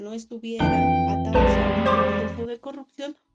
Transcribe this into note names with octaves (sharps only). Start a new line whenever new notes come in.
F2 E3 D4 G5
A#1 G3 G#3 B4 A5
C5 C6 D6